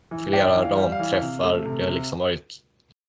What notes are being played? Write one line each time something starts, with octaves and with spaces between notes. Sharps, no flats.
E3
D4 G5
E3
F5
G3
F5
E3
C3
A3
C3
C3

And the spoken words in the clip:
flera ramträffar, det har liksom varit